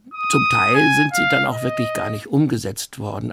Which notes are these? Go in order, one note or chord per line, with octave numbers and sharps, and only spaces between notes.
D#6
G#5
F5
D#5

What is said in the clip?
zum Teil sind sie dann auch wirklich gar nicht umgesetzt worden.